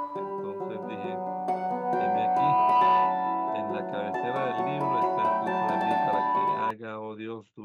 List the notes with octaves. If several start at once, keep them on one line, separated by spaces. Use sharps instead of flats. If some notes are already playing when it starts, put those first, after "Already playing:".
Already playing: D4 B5
G3
G3
F#3
B3
F#3
D4
F#3 F#5
B3
F#3 G5
D4
E4 B5
A3
B5
F#3 A5
C#4
E4
A3
F#3
C#4
F#3 A5
A3 C#6
F#3 C#6
E4 B5
F#3 B5
A3 G5
F#3 A5
E4 G5
A5
D4 G5
D4 B5
G3 C#6
B5